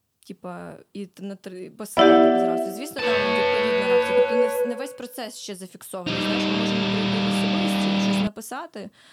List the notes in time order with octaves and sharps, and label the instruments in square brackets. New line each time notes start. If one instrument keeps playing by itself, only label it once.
[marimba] B3 E4 G4 [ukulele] C#5 D5 F#5 [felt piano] E5
[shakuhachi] B4 [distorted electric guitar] C#5 A5
[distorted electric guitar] G3 D#4